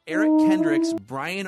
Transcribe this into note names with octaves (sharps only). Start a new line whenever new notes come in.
D#4
E4